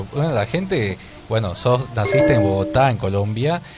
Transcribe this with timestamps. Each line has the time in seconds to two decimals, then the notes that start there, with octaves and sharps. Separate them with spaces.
2.05 G4
2.12 D5
2.20 D#4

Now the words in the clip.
Bueno, la gente, bueno, sos naciste en Bogotá, en Colombia,